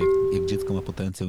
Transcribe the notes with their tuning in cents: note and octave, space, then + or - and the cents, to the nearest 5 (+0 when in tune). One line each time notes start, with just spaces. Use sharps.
G4 -20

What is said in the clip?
jak, jak dziecko ma potencjał